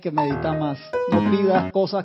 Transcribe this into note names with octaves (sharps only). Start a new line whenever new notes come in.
A5
D#1
D#5
B4
G#2
G#3
F#2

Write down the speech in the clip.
que meditar más. No pidas cosas